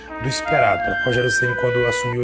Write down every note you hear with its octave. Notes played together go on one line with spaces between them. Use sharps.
D#4
F5
G6
B4